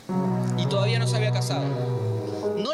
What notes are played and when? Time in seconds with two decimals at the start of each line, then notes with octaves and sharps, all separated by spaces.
0.09 C#3 F#3
0.25 B2
0.56 B2
0.65 C#3
0.75 B2
1.49 C#3
1.73 B2
1.96 A2
2.19 G#2
2.43 G#3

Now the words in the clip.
y todavía no se había casado. No